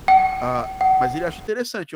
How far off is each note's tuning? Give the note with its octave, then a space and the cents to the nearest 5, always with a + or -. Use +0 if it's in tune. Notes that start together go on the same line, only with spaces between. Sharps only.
F#5 +45
F#5 +25